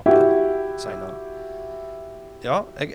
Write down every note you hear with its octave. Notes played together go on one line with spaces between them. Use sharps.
E4 F#4 G4